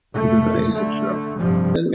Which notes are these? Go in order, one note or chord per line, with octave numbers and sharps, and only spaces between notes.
F1 A3
D3 A3
G2 C3 F3 G3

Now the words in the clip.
It's a good, it's a good show. And,